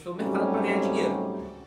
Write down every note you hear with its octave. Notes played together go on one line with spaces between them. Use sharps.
G#2 C3 F#3 G3 A3 C#4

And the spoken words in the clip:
pelo mercado para ganhar dinheiro.